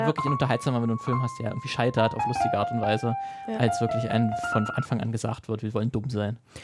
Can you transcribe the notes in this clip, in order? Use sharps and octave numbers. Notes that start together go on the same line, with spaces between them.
C6
C#6
C#6
C6
A#5
G#5
G5
F5
F5
G5
F5
E5
F5
F5
F6
E6
F6